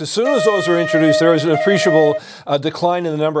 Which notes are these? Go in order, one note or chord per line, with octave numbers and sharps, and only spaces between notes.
D#5
F5
D#5